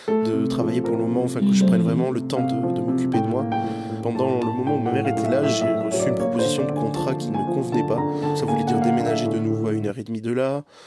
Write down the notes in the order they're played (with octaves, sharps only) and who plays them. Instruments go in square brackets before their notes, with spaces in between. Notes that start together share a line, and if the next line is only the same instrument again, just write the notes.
[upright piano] A3 A4
C3
F3
F3 A#4
C3
C3
A3 C5
C3
C3
C3 F5
F3
C3
A2 G5
A#3
G5
A2
A2
A2 A5
A2 A5
A2 G5
F#5
A2
F5
A2
E5
A2 E5
E5
A2
E5
F#3 C#5
D5
A#3 C#5
C5
D3
D5
D3
G#5
F3 A5
A#3
G#5
F3
D3 A5
D3 A#5
D3 A5
A#3 G#5
F#5
A#3
F5
F#5
D3
E5
A2
A2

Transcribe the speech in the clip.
de travailler pour le moment, enfin que je Mhm. prenne vraiment le temps de, de m'occuper de moi. Pendant le moment où ma mère était là, j'ai reçu une proposition de contrat qui ne me convenait pas. Ça voulait dire déménager de nouveau à une heure et demie de là,